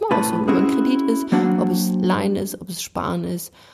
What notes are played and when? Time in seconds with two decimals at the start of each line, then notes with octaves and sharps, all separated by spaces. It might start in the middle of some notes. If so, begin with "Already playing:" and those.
0.11 A2 C3 B4 A5
0.48 C4 C#4 E4 F#4 G#4
1.32 F#3 A#3 C4 D4 F#4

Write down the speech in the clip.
mal auch so, über einen Kredit ist, ob es Leihen ist, ob es Sparen ist,